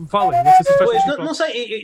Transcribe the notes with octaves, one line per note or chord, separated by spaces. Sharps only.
F#5
F5
F#5
C#5
G5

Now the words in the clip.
Falem. Não sei se isto faz pois, não, não, sei.